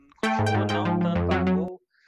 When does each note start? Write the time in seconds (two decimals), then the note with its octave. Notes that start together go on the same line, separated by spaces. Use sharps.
0.23 A3 G5
0.39 G#2
0.46 G5
0.54 G#2
0.69 G#2 G5
0.85 F3
1.01 F3
1.15 F2
1.31 F#3
1.47 F#3